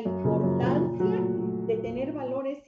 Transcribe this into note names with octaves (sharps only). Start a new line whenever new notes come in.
F#2
C#3 F3 A#3
F#2
C#3 F3 A#3
A#2
F#3 A3
A#2
F#3 A3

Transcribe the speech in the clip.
importancia de tener valores